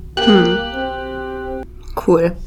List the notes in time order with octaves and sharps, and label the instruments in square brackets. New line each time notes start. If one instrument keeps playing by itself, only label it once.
[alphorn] A#3 [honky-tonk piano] G4 [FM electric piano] F#6
[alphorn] C4